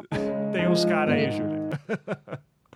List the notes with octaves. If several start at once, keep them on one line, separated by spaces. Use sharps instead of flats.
C#3 G#3
F3 G#3
G#2 D#3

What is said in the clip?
tem uns caras aí, Júlia.